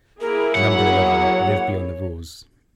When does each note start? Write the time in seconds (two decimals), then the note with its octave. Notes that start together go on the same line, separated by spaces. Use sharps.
0.21 A#3 E4 G#4 A#4
0.55 F#3 C#5 F#5